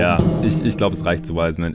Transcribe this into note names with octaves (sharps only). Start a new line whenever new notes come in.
D#3 E3 G3